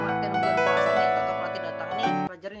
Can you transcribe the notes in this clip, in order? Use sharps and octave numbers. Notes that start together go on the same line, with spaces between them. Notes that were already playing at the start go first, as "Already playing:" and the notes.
Already playing: A2 E3 B4
F#5
F#5
E5
B4
C#5
D5
E5
F#5
F#5
D3 F#3 G5